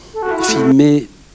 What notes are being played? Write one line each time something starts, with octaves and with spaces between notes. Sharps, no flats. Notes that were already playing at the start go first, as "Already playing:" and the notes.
A4
F#4
E4
F#4
A3 E4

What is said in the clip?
filmer